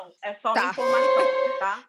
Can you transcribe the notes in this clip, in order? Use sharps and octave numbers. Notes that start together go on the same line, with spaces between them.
C5 C#5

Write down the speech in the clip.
É só tá. uma informação, tá?